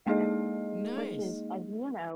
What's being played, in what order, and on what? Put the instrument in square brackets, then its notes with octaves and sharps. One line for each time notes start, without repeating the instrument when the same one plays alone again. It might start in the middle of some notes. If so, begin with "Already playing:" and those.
[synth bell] G#3 A#3 D#4 G#4 D#5